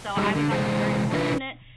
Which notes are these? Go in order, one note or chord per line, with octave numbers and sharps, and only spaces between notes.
G3 G#3 D#4 E4 G4 G#4
D3
C3 E3 G#3 C5
D3 E3 D4 E4 F4 B4